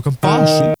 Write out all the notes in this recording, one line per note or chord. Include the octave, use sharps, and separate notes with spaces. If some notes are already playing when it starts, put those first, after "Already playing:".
D#3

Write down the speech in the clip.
comme fâché.